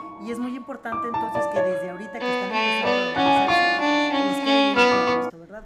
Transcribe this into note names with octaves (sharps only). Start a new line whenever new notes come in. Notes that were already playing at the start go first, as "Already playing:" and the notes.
Already playing: C#6
D6
A5
D5
C#5
B3
A3
B3 D5
C#4 F#5
G#5
F#5
F4 C#6
D4
C#4
C#4
B3 F6
D6
C#6